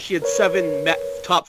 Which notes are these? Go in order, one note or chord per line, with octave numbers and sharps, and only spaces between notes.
A#4 B4 C#5